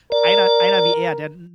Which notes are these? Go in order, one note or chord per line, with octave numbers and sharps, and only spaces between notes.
A#4 D5